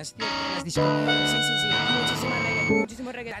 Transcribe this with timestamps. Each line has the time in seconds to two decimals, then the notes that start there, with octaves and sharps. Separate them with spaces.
0.21 C#4 D#4
0.76 D2 D3 B4 D#5
1.07 F#5
1.71 D#2 A2
2.24 C5 C#7
2.69 G#3 C#4 A4